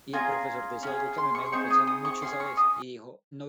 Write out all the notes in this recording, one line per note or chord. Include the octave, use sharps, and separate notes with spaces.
C#4 F4 G#4 A#5
C#4 G#4
C6
C#6
C4 D#4 G#4 C#6
D#6
D#6
C#6
C#4 G#4 C6
C#6
D#6